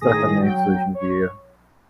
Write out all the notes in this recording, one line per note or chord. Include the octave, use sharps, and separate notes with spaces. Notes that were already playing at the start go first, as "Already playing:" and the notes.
A2 D#3 G#4 D#6 A#6
F#3 G5
C#5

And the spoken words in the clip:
tratamentos hoje em dia,